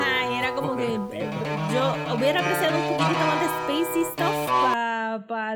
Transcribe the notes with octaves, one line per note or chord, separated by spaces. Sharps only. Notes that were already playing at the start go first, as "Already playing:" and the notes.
Already playing: B2
D3
D#3
D3
D#3
D3
D#3
D3
D#3
D3
D3 F3
D3
D#3
F3
B2 D#3
D3
B2